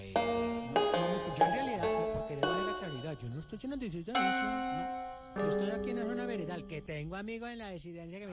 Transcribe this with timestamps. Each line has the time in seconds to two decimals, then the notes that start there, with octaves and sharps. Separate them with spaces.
0.16 A#3
0.76 G#4
0.94 F3
1.41 G#5
1.83 A3
2.43 F#4
4.15 C4 F#5
5.36 G3 G#4 D5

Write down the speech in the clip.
eh. No, no me Yo en realidad, porque debo hacer la claridad, yo no estoy en disidencia. No. Yo estoy aquí en la zona veredal, que tengo amigos en la disidencia que me